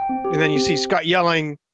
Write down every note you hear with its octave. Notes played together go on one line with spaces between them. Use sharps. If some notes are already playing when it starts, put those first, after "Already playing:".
Already playing: G5
C4
G4
G4
C4
C4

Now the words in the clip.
And then you see Scott yelling,